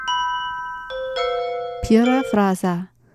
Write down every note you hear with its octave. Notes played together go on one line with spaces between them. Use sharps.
B5
C5
B4 F5 E6 C#7
A#4 C5 D7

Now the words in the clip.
Первая фраза.